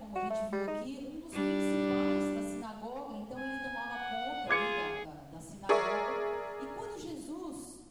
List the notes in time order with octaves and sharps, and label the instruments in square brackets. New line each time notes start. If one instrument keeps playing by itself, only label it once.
[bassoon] F#4
A3
G3
D#4
[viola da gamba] G3 D4
[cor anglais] G#5
[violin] F#5
[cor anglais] F4 [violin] G#4 [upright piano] D6 G#6 C#7
[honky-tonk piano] G#4 A#4 D5 E5 C#6